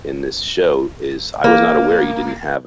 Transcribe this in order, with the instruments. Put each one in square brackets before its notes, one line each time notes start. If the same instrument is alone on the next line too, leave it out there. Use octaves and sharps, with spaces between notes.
[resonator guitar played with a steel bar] A#3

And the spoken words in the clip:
in this show is I was not aware you didn't have